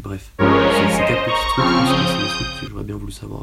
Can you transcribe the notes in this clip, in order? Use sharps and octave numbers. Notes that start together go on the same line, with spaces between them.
G2 F3 G#3 C#4 A#4 C#5
C5 D#5
A#5 C#6
C#3 F3 C4 C#6 F6
D#6 G6
D#6 G6